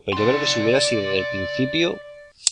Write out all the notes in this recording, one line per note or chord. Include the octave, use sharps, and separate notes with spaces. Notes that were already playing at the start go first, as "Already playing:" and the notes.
D5 C6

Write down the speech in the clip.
Pero yo creo que si hubiera sido desde el principio,